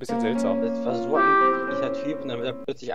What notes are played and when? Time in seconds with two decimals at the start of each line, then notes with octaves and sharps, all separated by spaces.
0.09 A#3
0.35 C#4
0.89 F4
1.15 E4 G4
1.41 C4
1.68 C#4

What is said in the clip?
bisschen seltsam. Das war so ein friedlicher Typ und dann wird er plötzlich